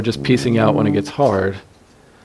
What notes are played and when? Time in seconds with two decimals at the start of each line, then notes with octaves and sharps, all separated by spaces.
0.15 C#2
0.62 D3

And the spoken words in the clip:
just piecing out when it gets hard.